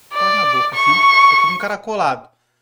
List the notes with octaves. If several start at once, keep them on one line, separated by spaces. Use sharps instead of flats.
D5
C#6